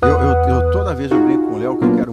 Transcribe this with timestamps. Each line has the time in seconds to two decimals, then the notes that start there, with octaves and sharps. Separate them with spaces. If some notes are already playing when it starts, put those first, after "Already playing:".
0.02 E2 B4 F#5 D#6 F#6
1.11 D#4 F4 F#4 G#4
1.81 A#2 F#3 A#3 B3 D4 F4